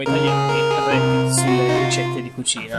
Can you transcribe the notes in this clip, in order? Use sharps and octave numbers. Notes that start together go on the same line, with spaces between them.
C#3 A#4
G#4
A#4
G#4
C3 A#4
F4
F#4
D#4
F4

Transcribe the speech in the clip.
italiani, Reddit sulle ricette di cucina.